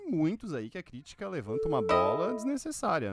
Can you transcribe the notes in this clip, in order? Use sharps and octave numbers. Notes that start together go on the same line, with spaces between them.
A4
E4 D#5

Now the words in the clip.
muitos aí que a crítica levanta uma bola desnecessária,